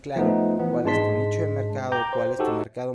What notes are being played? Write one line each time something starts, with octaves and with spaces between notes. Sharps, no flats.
F3 A3 B3 D#4
E3 B3
G#2 G#3 D4 A5 C6 B6
G5 A#5 D6 G6
C5
D#4 F#4 G4 A4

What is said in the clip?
claro cuál es tu nicho de mercado, cuál es tu mercado